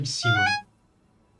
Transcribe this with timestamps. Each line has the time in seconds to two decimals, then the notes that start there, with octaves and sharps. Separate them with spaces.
0.24 F5
0.35 F#5
0.47 G#5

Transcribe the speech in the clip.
de cima.